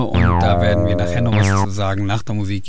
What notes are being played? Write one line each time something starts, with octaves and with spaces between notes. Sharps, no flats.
F2
G#2
G2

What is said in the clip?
Und da werden wir nachher noch was zu sagen nach der Musik.